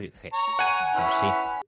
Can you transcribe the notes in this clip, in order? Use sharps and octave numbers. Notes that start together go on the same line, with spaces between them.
C#5 A#5
F#5 G#5
C#4 E4 B4